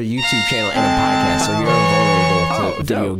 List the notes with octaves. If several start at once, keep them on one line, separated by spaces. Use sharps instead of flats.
F5 A#5
D3 G#3 C4 A5
E3 C#5 C#6